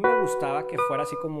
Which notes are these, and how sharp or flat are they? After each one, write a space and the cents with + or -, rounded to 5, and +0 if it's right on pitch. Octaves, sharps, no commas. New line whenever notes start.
F#4 +20 B4 +0
B4 -15 D#6 -40